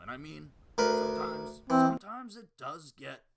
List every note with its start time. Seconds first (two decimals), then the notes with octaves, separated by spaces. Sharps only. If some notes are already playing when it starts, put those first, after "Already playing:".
0.78 D2 A#4 B4
1.70 E3 C4